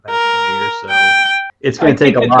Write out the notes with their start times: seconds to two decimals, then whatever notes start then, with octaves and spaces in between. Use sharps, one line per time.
0.10 A#4
0.90 G5